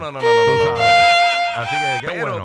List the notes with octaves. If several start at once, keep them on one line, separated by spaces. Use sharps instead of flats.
A#4
F5
G5